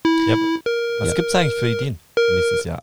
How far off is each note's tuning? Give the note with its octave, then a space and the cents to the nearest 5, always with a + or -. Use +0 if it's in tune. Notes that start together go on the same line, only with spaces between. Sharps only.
E4 -15
A#4 +10
A#4 +5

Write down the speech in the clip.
Ja, was Ja. gibt's eigentlich für Ideen für nächstes Jahr?